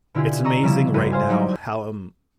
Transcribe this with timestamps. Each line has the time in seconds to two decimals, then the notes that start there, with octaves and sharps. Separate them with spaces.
0.15 B2 D3 E4 F4 G4 G#4
0.44 D#5 A#5 C#6 D#6 E6
0.63 C#3 F3 G3 C#4 E4 E7
0.94 G1 E4 F#4 G4 B4 D#7
1.11 C5 F5 G#5
1.29 F#3 G3 D#4 G4 D5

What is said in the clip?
it's amazing right now how I'm